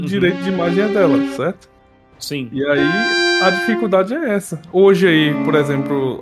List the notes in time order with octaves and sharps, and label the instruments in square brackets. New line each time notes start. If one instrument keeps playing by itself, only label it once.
[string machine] C#4
G4
C#4
[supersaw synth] F4 [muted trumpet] G5
[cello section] C#3 A3 D4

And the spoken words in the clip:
direito de imagem é dela, certo? Sim. E aí a dificuldade é essa. Hoje aí, por exemplo,